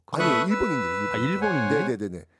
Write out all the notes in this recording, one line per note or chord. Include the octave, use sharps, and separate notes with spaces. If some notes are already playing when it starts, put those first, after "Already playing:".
A3 B4 E5 C#6 D#6 F#6
B4 E6
C5 C#5 F#5 G#5